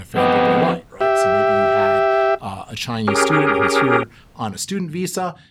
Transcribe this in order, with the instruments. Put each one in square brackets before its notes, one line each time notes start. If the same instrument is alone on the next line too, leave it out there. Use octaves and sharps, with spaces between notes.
[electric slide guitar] F2 G4 D#5 [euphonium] B3
[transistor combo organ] G4 E5
[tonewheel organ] C#4 G4 G#4 A#4